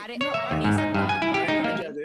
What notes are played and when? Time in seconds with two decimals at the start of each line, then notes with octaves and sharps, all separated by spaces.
0.21 C#5
0.34 E5
0.51 D#2
0.64 G#2
0.78 D#4
0.94 G2
1.09 G#5
1.22 E4
1.34 G4
1.48 D#4
1.64 A#3